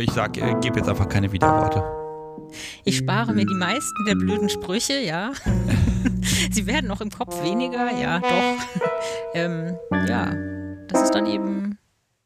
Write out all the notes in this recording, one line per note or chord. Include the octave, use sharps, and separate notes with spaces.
B2 F3 A3
A2 C3 F3 A3 B3 E4
E2 C3
C#2
D#3
C3
G#2
E6
D#6
F#2
G#4
A#1 F#3
F3
B3
B3
A#4 B4 E5
F#2 D4 D5 G#6 A6
C4 D#4 E4 A#5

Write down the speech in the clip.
ich sag, äh, gebe jetzt einfach keine Widerworte? Ich spare mir die meisten der blöden Sprüche, ja. Sie werden auch im Kopf weniger, ja, doch. ähm, ja, das ist dann eben